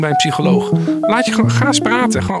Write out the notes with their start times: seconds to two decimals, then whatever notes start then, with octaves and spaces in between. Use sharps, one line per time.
0.12 F#5
0.43 F#3
0.55 G#4
0.72 E3
0.87 D#4
1.03 E5
1.27 A3
1.44 A#2
1.63 D4
1.81 F4
2.01 A3
2.16 F#2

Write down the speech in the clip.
bij een psycholoog. Laat je ga eens praten. Gewoon